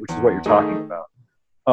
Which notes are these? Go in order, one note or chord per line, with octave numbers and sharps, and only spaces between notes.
E2
D#3 A3 D#4 G#4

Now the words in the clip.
Which is what you're talking about.